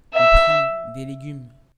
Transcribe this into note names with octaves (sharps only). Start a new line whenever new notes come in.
E5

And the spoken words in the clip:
le prix des légumes